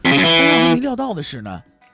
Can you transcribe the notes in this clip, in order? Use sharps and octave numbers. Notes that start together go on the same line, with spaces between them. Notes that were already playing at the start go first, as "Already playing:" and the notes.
F2
C#3
F#2
E3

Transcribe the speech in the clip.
但让他没料到的是呢，